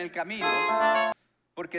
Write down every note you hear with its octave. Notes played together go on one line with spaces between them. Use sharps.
F4 G#4 A4 C5
A3
A3 D4
C#5